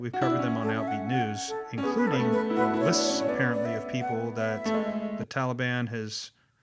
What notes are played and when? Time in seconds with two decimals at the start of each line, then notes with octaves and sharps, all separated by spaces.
0.13 F#4
0.22 E4
0.31 D4
0.39 C#4
0.63 A4
0.78 E5
0.87 F#5
1.11 F#5
1.48 A4
1.78 C#4
1.83 B3 G#4
1.97 B4
2.07 A4
2.19 A3
2.33 B4
2.50 E4
2.56 F#4 B4
2.74 E4 B4
2.80 C#5
2.92 D4
3.05 C#5
3.10 C#4
3.19 C#5
3.28 B3 D5
3.54 D5
3.65 E5
4.01 F#5
4.37 E5
4.66 A3
4.74 G#3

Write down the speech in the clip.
We've covered them on Outbeat News, including uh, lists apparently of people that the Taliban has